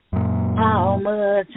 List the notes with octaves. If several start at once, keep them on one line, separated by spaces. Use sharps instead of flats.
F#2 A#2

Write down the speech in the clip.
how much